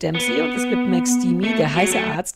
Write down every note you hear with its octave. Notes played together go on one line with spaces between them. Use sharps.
B3
A3
F#3
A3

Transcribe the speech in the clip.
Dempsey, und es gibt Max Demi, der heiße Arzt,